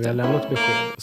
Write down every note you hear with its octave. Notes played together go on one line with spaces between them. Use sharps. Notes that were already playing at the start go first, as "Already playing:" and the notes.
A3 C#4 E4
A#3